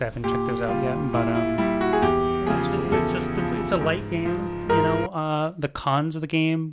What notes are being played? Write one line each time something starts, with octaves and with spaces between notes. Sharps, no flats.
A#2 G4
G3 F4
A#2 E4
E4
G3 E4
F#4
G#4
E2 G4
C#3 F3 G#4
E2 A4
C#3 F3
G#2
F3
G#2 A#4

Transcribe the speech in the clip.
I haven't checked those out yet, but um, Oh, that's cool. Basically, it's just a, it's a light game. You know, uh, the cons of the game.